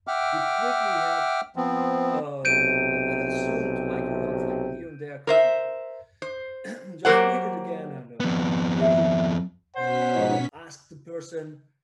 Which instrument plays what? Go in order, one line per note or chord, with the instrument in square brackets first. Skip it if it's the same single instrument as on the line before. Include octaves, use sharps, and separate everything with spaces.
[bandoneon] E5 F#5 G5 D6 F6
F3 B3 C4
[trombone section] B1 C3 [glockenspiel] G6 D7 D#7
[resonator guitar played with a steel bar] A#4 C5 E5
C5
F#3 A#3 G4 A#4 C5 F#5
[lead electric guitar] F2 B3
[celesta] E5
[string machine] B2 C#4 B6 [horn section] C5 [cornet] F#5
[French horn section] G#2 F3 D#4